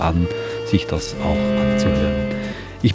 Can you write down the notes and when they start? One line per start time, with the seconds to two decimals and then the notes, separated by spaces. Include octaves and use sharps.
0.18 A#4
1.12 C3 G#3 C4